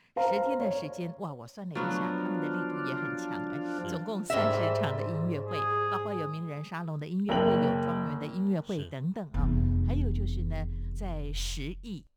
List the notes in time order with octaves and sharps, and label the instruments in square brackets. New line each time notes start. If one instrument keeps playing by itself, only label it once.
[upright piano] C5 F5 A#5
C#5
[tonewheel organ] F3 D4 F4 [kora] F#3 B3 F#4
[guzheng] G#2 G3 A#4 [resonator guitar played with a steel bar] E5
[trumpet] G#4
[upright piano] F#1 A#3 G5 F#7
[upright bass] F1 E2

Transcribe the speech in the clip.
十天的时间，哇，我算了一下，他们的力度也很强哎，总共三十场的音乐会，包括有名人沙龙的音乐会，有庄园的音乐会等等啊。还有就是呢，在十亿。